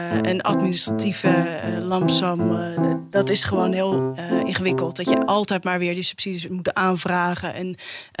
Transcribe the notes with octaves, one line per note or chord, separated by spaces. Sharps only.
A2
E3 C4
A2
E3 C4
A2
E3 C4
A2
E3 C4
C3
A3 C4 E4
C3
A3 C4 E4
C3
A3 C4 E4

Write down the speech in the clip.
en administratieve lamsam. dat is gewoon heel ingewikkeld. Dat je altijd maar weer die subsidies moet aanvragen en,